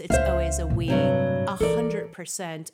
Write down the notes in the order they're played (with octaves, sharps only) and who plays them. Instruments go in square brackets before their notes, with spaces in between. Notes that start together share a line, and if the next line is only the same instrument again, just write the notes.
[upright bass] C#2 [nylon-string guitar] C5 E5 F5
[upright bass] A2 C3
[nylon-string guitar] G2 F#3 C4
[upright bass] E3 [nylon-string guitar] A4 A#4 D5